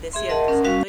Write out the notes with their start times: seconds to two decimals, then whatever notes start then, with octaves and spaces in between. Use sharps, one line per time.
0.13 G#4 E5 C6
0.29 A#4 D#5 F#5 A5 C6
0.48 C#4 A#4 F#5
0.64 G3 C#4 F#4 F5 C#6